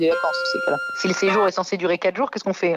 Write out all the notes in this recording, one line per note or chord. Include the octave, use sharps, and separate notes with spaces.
C5 F6
D5 A#5 E6